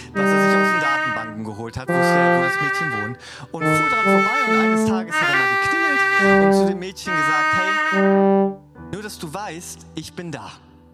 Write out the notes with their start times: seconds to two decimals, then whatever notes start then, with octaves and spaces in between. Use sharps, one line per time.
0.15 G3 D#4
1.89 F3 G4
3.61 D#3 A4
4.04 G3
4.48 A3
5.11 D#4
5.22 F4
5.34 G4
6.20 G3
7.07 D#4
7.93 G3